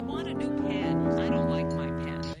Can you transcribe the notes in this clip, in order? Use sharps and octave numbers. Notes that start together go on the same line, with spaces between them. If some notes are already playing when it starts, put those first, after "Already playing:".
Already playing: F2 A#3
C3
D4
E2
E3
E2
E2